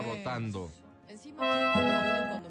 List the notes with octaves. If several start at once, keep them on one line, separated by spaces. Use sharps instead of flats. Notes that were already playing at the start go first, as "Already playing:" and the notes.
C4 E5
G#3 B3 D#5 G#5